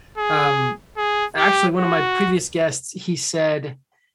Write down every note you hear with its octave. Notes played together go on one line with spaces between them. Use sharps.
G#4
G#4
G4
F#4